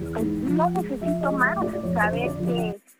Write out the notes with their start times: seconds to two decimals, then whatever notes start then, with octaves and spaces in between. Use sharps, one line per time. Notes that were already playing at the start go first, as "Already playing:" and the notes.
Already playing: E2
0.18 G#2
0.46 F3
0.74 G#3
1.00 F3 E5
1.21 D#5
1.28 G#3
1.42 E5
1.55 A2
1.62 D5
1.73 D5
1.83 F2 C#5
2.03 C5
2.11 D3
2.19 C#5
2.24 D5
2.38 F3
2.45 D5
2.56 F#5